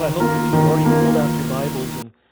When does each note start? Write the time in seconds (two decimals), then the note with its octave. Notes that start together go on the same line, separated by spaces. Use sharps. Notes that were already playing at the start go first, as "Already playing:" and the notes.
Already playing: D#3
0.20 A#3 F4 A#4
0.53 D#3
0.85 A#3 F4 A#4